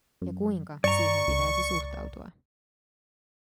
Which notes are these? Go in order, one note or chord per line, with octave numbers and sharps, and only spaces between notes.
F#2
G2 D5 A#5 C#6
C#2